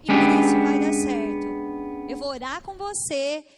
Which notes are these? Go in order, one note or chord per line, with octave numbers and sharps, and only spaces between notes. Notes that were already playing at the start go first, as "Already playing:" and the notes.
G#3 B3 C#4 D4 G4